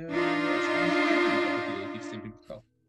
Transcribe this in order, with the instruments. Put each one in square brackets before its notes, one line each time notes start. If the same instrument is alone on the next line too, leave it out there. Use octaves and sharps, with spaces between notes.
[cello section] D4 D#4 F4